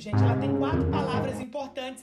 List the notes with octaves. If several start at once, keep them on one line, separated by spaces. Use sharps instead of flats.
G#2 C3
C#3
F2 D#3
G2
G#2